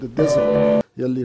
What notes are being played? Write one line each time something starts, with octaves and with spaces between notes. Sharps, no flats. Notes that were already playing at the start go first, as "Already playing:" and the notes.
D3 D5
A3 B4
D3 D5